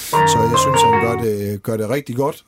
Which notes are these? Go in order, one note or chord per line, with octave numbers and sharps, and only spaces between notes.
F#2 D#3 A#4
C5
A#4
F#4